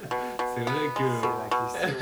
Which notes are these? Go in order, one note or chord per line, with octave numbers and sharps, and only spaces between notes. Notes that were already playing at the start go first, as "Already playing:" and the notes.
B2
B2
B3
G#3
B2
B2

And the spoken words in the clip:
c'est vrai C'est que. la question.